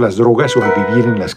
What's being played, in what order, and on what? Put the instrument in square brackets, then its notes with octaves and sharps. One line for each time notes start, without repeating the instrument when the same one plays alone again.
[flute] B4
[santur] A#4 E5 F#5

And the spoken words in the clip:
las drogas o al vivir en, las